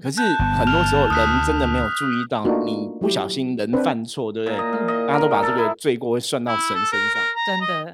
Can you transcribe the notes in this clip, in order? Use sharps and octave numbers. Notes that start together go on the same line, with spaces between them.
A5 F#6 G6
G1 B3
F6 F7
D2 D#6 F#6 B6
A3 A#3 D4 D#4 F4 F#4
F#3 E4 G4
C4 D4 B4 C5
A#2
D#5
F5
D#5
A#4
D#4
A4
E4
E4
A4
A#4
A#4
A#5
D#5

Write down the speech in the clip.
可是很多时候人真的没有注意到，你不小心人犯错，对不对？嗯。大家都把这个罪过会算到神身上，真的。